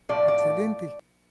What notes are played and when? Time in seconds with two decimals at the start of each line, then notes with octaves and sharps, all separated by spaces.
0.09 A2 F3 A3 D5
0.28 D5